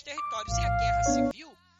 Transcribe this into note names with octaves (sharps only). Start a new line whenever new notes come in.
D6
A#1 A2 F5
B3 D4 C#5